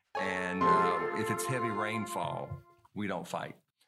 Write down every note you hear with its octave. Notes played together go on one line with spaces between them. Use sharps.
A4 C#5 G#5
C3 F3 G#3 F4 C6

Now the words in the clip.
And uh, if it's heavy rainfall, we don't fight.